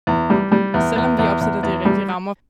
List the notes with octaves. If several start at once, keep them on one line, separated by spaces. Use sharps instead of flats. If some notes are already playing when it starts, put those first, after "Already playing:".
E2
G3
G3
E2
E2
E2
E2
E2
G3